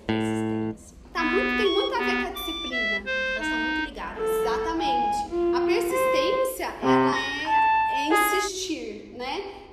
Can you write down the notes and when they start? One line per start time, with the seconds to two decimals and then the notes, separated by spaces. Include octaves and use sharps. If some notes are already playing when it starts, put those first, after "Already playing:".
0.09 A2
1.16 B3
1.64 C#6
1.98 B3
2.35 D6
2.71 E5
3.06 C5
3.39 D#4
4.18 A4
4.79 G#5
5.29 F4
5.93 C5
6.84 C3
7.15 A#6
7.48 A5
8.11 G#4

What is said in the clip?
Persistência. Tá muito, tem muito a ver com a disciplina. Elas estão muito ligadas. Exatamente. A persistência, ela é, é insistir, né?